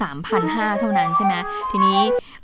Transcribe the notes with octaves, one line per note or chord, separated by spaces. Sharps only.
A4
D#4
D#5
C#5
G5
D6
G5
G#4
C6
C#6
G5
B4